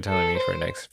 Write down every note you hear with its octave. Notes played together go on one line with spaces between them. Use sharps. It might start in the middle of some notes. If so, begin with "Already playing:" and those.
A4
C5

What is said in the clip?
telling me for the next